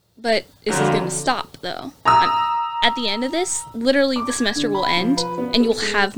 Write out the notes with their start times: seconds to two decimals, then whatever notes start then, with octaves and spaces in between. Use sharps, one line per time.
0.70 F2 D3 F#3
2.05 A#5 D#6 E6
4.16 D6
4.30 G#6
4.55 D3
4.74 B5
4.97 F3
5.17 B4
5.38 B3
5.60 A4
5.82 G#3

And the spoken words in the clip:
but this is gonna stop though. I'm at the end of this, literally the semester will end and you'll have